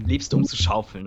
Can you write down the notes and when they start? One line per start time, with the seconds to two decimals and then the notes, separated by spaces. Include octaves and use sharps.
0.05 F2
0.32 C#3 F3 G#3 C#4
0.60 F2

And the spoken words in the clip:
lebst du, um zu schaufeln?